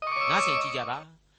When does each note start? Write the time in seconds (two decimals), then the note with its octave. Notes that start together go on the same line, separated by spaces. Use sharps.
0.02 D#5
0.07 C#6
0.12 D6
0.16 C#5
0.21 E6